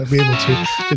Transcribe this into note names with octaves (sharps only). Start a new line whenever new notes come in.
G#4
C#4 E5
F3 A4
A#5
F#4